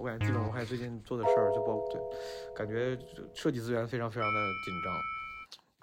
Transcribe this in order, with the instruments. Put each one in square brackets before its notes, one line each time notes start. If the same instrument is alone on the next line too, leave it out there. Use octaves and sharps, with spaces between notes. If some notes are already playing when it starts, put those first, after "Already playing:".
[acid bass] G#2
[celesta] G#4 B4 E5 F5 A#5
[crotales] E6 C#7 D7